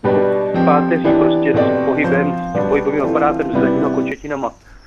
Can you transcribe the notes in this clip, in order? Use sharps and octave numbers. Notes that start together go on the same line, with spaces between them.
B2 G3 D4 G4 B4
F3 C4 G4
E3 B3 D4 G4
B2 A3 C4 G4 D5
F3 C4 F4 C5
B2 G3 B3 D4
E3 A3 C4 F4
C3 G3 B3 E4 B4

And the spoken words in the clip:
s páteří prostě s pohybem, s tím pohybovým aparátem, s zadníma končetinama.